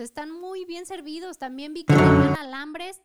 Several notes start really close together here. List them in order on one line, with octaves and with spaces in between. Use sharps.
D3 F3 F#3 F#2